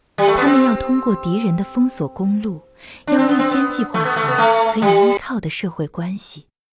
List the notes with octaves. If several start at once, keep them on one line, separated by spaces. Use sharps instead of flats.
G3
A3
B3
C4
D4
C4
B3
C4
B3
A3
B3
A3
B3
A3
G3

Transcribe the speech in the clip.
他们要通过敌人的封锁公路，要预先计划好可以依靠的社会关系。